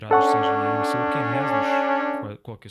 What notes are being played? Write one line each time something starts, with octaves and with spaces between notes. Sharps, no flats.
C#4 D4 A4 F#5 C#6